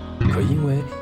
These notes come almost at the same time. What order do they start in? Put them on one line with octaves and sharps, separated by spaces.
A#2 F#2 C#3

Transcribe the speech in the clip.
可因为